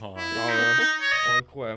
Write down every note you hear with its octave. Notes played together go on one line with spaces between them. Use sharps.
E4
D#4
D#4
C#5
D#5